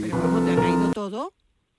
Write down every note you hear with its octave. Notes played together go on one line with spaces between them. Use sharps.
C2 C3 F3 B4
A#4
A4
A4
C2 C3 F3 A#4